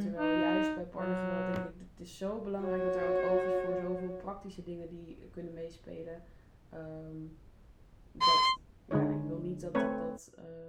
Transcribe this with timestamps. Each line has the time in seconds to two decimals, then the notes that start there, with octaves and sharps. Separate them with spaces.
0.19 D#4
0.95 F#3
2.58 F#4 C#5
8.21 C6
8.91 D3 G#3 D#4 C#5
9.75 A3 C4 B4 C#5